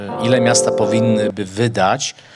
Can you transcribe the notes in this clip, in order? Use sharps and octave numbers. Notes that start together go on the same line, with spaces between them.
G2 D3 F3 A#3
C3 E3 A3